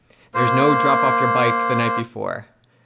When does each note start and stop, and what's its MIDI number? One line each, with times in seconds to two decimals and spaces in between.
0.34 1.99 58
0.34 1.99 72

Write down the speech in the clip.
there's no drop off your bike the night before.